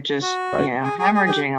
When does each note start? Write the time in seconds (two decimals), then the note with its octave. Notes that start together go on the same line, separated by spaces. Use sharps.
0.22 F#4
0.83 G#4
0.99 G#4
1.14 G#4
1.25 G#4
1.29 G4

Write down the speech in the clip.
just Right. you know hemorrhaging